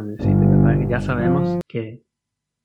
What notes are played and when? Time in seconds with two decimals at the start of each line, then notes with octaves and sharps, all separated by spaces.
0.19 G1
1.17 F3